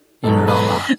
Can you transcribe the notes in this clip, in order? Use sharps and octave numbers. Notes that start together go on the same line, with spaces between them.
E1 E2 B2 F#3 A4
B4